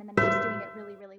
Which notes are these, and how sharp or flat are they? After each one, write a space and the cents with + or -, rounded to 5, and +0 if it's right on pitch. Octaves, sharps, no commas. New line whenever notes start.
C5 -25 E5 +25